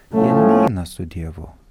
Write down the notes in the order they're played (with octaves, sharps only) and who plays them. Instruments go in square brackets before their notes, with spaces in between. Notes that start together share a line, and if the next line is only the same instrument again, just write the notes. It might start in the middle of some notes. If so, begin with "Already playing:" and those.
[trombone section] A2 F3 C#4 [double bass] A3